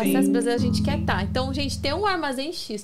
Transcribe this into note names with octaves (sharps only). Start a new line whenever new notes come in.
G3 C#4
E2 G#2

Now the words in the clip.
acessos brasileiros, a gente quer Sim. estar. Então, gente, ter um armazém X